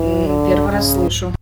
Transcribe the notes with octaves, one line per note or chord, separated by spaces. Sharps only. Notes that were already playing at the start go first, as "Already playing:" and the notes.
Already playing: E3
D3
C#3